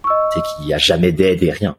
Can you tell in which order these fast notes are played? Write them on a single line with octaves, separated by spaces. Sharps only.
C#6 E6 D#5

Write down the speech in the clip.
C'est qu'il n'y a jamais d'aide et rien.